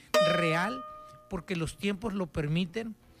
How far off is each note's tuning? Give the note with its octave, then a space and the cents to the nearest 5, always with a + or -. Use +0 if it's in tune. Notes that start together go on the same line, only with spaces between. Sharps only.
D#5 -25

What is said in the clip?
real, porque los tiempos lo permiten,